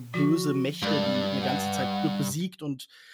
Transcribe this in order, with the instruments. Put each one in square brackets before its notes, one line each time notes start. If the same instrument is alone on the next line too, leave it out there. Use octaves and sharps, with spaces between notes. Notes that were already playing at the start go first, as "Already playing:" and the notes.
[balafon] F3 [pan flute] F#4
[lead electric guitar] G2 [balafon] G#3 A#4 [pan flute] D5
[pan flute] F#5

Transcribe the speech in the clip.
böse Mächte, die eine ganze Zeit besiegt und